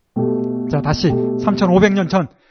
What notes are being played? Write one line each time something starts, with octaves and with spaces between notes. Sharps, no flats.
B2 A3 G4
B2 A3 G4